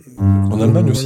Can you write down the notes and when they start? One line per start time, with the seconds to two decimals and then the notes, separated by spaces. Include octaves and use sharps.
0.19 G2
0.54 A2